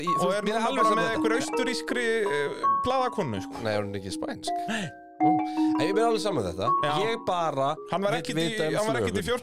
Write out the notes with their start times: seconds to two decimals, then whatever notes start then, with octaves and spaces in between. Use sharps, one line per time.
0.06 C#5 C#6
0.43 G#4
0.70 B5
0.79 D#4 C#6
0.98 B5
1.16 D#4 A#5
1.34 G#5
1.48 G#5
1.53 A#4 A#5
1.90 F#4
2.26 C#5 B5
2.63 C#5 C#6
2.99 C#4 B5
3.18 A#5
3.37 C#4
3.55 G#5
3.73 B4 G#5
4.10 D#4
4.47 F#4 F5
4.83 C#5
5.20 D#4 F#5
5.39 G#5
5.57 D#4 A#5
5.75 B5
5.94 A#4
6.30 F#4
6.67 F4 C#6
6.78 B5
6.89 A#5
7.01 C#4 B5
7.41 F4
7.77 G#4
8.14 B4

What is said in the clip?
ég, Og er núna bara með einhver austurískri uh, blaðakonu, sko. Nei, Nei En ég er alveg saman með þetta Já. Ég bara Hann var ekkit í, um hann var ekkit í flugvél.